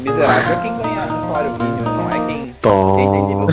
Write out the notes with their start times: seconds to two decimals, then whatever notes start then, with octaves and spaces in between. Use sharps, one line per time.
0.07 A#2 G#4
0.28 A#2
0.46 F3 F4
0.66 A#3
0.84 A#2 D#4
1.04 A#2
1.10 D#4
1.23 F3
1.35 F4
1.41 A#3
1.60 A#2 F4
1.80 A#2
1.86 D#4
1.99 F3
2.12 D#4
2.18 A#3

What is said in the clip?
Miserável é quem ganha um salário mínimo, não é quem, quem tem nível tom.